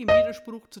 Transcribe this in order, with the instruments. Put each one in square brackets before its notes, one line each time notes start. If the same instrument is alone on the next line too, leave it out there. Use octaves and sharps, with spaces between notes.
[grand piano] D#5